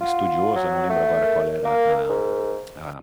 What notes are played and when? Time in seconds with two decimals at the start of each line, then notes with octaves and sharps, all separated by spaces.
0.01 F4 F#5
0.56 F#3
0.90 A3
1.22 A#4
1.65 A#3
2.09 G#2